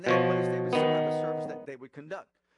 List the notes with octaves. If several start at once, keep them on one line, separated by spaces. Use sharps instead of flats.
B2 F3 C#5
D#3 B3